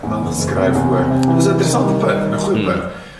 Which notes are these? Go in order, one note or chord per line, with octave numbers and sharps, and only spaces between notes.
E2
F#1
F#1
C3
E2
C3
C3
E3
C3
D#3
G3
D#3
G3
G3
D#3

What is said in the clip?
Iemand geskryf oor dit was 'n interessante punt, 'n goeie punt.